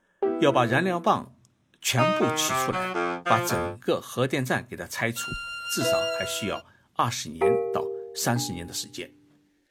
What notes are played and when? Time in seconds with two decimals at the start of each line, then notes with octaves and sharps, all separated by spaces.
0.23 B3 E4 G4
1.99 D#4
2.21 D#3
2.48 C3
2.73 F#3
2.94 F2
3.26 F3
3.49 F2
5.16 F6
5.81 E4 B4
7.41 G4 A#4 F5 G#5
8.36 D4